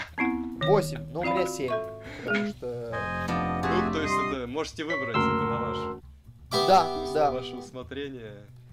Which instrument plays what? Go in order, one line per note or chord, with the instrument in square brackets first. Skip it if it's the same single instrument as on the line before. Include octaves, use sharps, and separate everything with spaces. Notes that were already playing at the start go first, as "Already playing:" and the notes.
[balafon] B3 C4 E4 F#5
D#3 C#5
C4 F4 D5 F5 B5
F#4
A4 E5 C#6
G#3 G#4
[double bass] F1 [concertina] C5 D#5 G#5
[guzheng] F3 B3 D4 [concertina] D#5
[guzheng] C3 [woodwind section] A3 [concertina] F#4 G#4 G#5
[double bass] G3 [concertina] D#5 D#6 [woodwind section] C6
[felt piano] C#5 C#6 [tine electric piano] B6
[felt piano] F#1 D2 [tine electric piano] A#4 C6 E6
[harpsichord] B3 G4 E5 D6